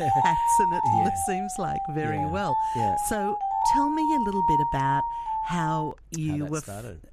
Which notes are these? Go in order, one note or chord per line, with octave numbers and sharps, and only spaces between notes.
G5
A5
A#5
A#5
A#5
A5
G#5
G5
F#5
G5
G#5
A5
G#5
G5
A5
A#5
A#5
A5